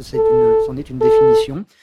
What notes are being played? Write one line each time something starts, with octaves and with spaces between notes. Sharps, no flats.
A4
A4